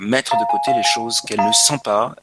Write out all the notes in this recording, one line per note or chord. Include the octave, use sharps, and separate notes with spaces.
F5 A#5
G#5
F5
G#5
F5 A#5